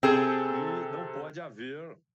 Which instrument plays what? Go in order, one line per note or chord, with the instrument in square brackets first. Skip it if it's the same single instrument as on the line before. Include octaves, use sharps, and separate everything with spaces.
[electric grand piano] C3 A4 G6 [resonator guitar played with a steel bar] C4 G#4